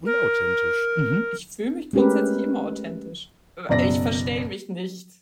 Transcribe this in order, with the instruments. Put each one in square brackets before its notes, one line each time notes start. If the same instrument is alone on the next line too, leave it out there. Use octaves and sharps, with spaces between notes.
[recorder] A#4
[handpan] G#3 A3 C#4 G4 A#4 B4
[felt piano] F#1 B2 D5 A#6